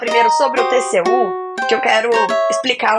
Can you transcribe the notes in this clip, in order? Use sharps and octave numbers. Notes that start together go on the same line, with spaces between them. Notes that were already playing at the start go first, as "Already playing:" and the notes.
D#5 A#5
F#4 G4 C5 D#6
F#4
C5 G5
C5 C#5 A#5
C#5 E5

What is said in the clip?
primeiro sobre o TCU, que eu quero explicar